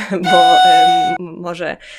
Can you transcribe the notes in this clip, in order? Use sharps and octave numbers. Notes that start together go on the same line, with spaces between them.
F#5